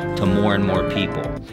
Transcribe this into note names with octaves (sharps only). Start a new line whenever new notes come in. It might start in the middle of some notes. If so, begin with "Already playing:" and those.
Already playing: D3 F3 C5
G#3
D3 D5
E5
D3